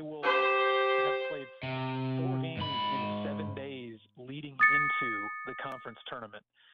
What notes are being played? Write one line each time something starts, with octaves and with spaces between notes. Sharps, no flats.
G4 C5
C3
G#2 B5
D#6 A6 C#7